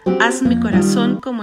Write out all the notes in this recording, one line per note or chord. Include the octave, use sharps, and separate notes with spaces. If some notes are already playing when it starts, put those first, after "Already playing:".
C4 F#4 G4 C5
F2 A#3
D#3 G3 F4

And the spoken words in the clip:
haz mi corazón como